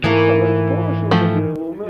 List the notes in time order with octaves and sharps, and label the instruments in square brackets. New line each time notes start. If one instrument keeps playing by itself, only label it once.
[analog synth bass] G#2 [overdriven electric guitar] E3 [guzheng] A3 A#3 G#4
[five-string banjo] F3 A3 [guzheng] G5